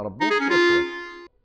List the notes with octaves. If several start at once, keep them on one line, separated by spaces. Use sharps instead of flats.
D#4
G#4
C#4
F4